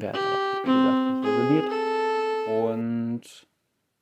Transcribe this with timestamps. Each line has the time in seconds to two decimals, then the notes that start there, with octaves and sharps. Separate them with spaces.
0.13 G4
0.66 C4
1.22 G#4
1.70 A4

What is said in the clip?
werden aber halt wie gesagt nicht versioniert. Und